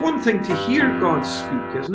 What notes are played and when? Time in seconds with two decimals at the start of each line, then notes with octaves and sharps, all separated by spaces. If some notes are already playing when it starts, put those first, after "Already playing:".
Already playing: F2
0.50 G2
0.80 F2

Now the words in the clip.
one thing to hear God speak, isn't